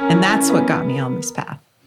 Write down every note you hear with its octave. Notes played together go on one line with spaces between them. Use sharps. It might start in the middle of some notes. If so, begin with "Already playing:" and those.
Already playing: C#4 A#4
E3
B3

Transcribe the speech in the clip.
And that's what got me on this path.